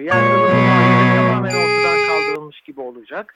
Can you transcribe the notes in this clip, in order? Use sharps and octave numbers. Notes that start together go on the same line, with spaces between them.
A#2 G#3 C#5
B2 F#3
G#4 D7